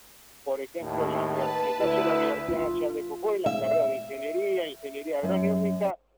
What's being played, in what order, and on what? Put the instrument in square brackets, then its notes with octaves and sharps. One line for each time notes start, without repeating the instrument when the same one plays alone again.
[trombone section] D#2 A2
[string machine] B4 A5
[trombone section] D2 E4
[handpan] F4
[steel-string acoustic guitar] E5
F#2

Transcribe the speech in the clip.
por ejemplo, en, el caso de la Universidad Nacional de Jujuy, las carreras de ingeniería, ingeniería agronómica,